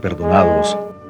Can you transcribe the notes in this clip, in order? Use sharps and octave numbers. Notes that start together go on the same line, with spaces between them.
G#3